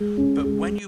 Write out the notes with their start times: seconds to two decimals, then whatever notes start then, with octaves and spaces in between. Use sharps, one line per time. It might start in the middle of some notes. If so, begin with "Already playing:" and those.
Already playing: G#3
0.17 C#4
0.44 G#3